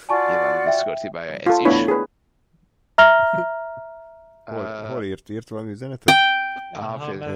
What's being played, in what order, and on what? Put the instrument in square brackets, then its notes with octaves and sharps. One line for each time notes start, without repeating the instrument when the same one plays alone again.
[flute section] F4 F#4 D5 [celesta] G#5 A5 C#6
[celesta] E5 G5
[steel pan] F4 A4
A3 B3 D4 E4 C#5 B5
G#4 B4
[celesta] E5 A#5 F6 A#6 F7 G7
[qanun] G5